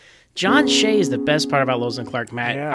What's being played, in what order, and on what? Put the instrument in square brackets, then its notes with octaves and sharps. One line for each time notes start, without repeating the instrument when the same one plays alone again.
[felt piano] B3 C#4 G#4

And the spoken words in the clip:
John Shea is the best part about Lois and Clark, Matt. Yeah.